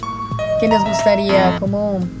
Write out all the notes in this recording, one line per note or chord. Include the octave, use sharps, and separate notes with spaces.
C#6
D#5
A#5
E5
F2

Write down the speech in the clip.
que nos gustaría como,